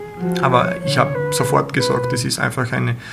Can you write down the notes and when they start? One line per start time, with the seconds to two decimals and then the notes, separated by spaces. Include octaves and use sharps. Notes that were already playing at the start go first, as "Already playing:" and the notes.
Already playing: G#4
0.21 F3 F#4
0.52 C#5
0.84 D3 C#5
1.15 D3 B4
1.47 C#3
1.78 B2 B4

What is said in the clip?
Aber ich habe sofort gesagt, es ist einfach eine,